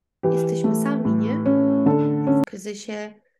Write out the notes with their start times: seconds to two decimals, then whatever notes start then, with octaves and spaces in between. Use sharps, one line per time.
0.23 E3 G4
0.64 A3
1.05 A2
1.46 C#4
1.86 D3 A4
2.27 C#4